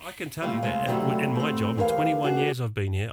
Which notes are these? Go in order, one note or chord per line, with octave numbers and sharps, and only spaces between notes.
A#2 D3 G3 A3 F4 E5
C3 G#3 C5 F5
C3 D#3 F#3 G3 A3 E4
A3 C4
E2 E3 G4 A#4 B4 F5
D4 F#4 G#4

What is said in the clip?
I can, tell you that uh, in my job, in 21 years I've been here,